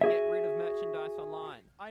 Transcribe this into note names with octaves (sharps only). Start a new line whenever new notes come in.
F#4 G#4 E5